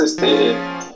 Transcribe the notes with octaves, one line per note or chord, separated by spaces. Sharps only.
F3 C#4 F4 G#4